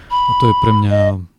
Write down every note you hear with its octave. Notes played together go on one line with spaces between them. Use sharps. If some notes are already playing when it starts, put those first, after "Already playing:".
B5
D#5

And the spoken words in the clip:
a to je pre mňa